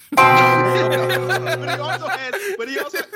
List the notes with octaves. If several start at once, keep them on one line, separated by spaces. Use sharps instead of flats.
B2 C4 C5 G5